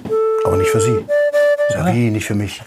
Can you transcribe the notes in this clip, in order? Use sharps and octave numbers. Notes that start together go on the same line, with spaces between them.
A4
D5
D5
D5